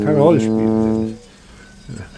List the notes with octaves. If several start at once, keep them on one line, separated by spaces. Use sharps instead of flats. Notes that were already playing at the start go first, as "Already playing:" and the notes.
Already playing: G#2
A2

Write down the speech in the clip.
keine Rolle spielen, denn